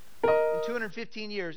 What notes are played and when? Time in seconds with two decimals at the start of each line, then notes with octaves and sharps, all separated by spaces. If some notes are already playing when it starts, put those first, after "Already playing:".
0.23 A#4 D#5